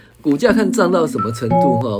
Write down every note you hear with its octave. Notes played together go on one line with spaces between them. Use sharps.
A#3 C4
E6
F3 C#5 G#5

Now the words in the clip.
股价看涨到什么程度哈？